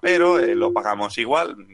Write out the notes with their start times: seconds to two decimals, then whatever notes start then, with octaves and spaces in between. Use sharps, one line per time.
0.03 F4